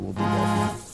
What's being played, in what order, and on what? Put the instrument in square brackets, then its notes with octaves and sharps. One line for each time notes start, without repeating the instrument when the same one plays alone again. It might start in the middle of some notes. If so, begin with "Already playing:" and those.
[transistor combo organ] G#2 F3 G#3